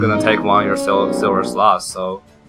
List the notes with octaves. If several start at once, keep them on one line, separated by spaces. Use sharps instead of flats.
E2 C#3 G#3 D#4
C#4
B1 A#2 G3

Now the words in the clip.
gonna take one of your sil- silver slots, so